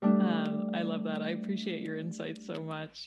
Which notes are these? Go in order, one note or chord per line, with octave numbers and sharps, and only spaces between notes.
G3 A3 D4